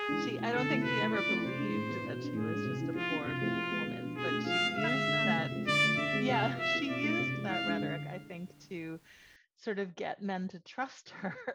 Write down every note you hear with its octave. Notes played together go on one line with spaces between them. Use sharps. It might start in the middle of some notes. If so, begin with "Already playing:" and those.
Already playing: G#4
E3 G#3 D4
B2
A3 E4
D3 A4
F3 A3 E4
C3 B4
E3 A3
F3 D5
A3 C4 E4
C3 C5
G#3 D4
A2
E3 B3 E4
B2
B3 D4
A2 G#4
G#3 D4
C3
E3 B3 D4
F3 F4
B3 D4
C3 F4
F3 A3 C4 E4
F3
G#3 B3
B2
B3 D4
B2 G#4
A3 D4
F3 F5
G#3 B3
D3 E5
G#3 C4
D3
A3 C4
C3
F3 G#3 C4
D3 D5
F3 A3
D3 E5
G#3 C4
C3 F5
F3 B3
F3 E5
B3 E4
B2 D5
A3 D4
C3
F3 G#3
E3 F5
G#3 D4
D3